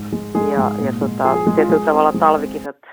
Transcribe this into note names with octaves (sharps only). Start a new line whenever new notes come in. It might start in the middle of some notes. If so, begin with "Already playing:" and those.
Already playing: G#2
G#3
G#3 G#4
G#2
A#2
G#3
F3 G#4
G#4
G#3 G#4
F4
G#3 G#4
C4
G#3
C4